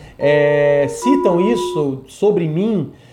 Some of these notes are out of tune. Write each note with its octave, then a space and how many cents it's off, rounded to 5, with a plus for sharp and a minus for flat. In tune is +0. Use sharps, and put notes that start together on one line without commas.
A#4 +0 A#5 -40
F4 +45 B5 -5